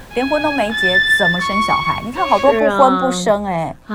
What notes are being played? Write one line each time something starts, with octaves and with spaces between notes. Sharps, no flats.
G#5
A6
C#6
C#5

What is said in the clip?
连婚都没结，怎么生小孩？你看好多不婚不生哎、欸。